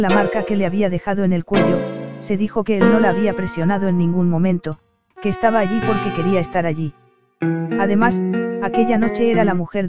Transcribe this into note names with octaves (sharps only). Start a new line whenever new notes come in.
F4 F#4 A#4 C5 D#5
C#3 G3 A3 E4 C5 C#5
A#3 A#4
F#4
B2 G3 G4 A4 G6
E3
A#3
F#3
A#3
F#4
G#3
F3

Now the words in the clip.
la marca que le había dejado en el cuello, se dijo que él no la había presionado en ningún momento, que estaba allí porque quería estar allí. Además, aquella noche era la mujer